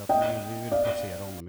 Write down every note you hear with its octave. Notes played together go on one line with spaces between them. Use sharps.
D#5 G5
D5 F5